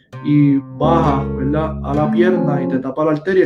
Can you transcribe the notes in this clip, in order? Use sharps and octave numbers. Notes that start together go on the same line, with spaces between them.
C3
D2 C4
C#2 C#4 A4 A#4
C3 A3
F3 C#4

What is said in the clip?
y baja, ¿verdad? A la pierna y te tapa la arteria.